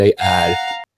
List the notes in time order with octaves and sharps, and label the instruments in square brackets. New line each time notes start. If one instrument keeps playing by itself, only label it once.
[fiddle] F5 A#5 [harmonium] F#5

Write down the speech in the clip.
dig är,